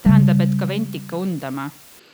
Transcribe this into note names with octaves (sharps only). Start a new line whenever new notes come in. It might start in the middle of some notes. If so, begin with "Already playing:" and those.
C#3 G3